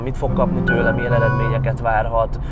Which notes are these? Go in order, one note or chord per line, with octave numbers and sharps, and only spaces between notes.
C3 F3 G3
D3 C#4 F#6
A1 C3 B3 B4 C#5